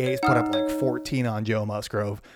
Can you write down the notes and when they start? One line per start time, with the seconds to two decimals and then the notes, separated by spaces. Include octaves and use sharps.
0.06 C#5
0.23 D#4 F#5 D#6 F6
0.53 C#5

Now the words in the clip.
A's put up like 14 on Joe Musgrove?